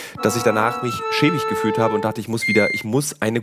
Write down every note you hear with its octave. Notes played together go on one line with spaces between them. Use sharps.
A#3 B3 C#4 E6
A4
C7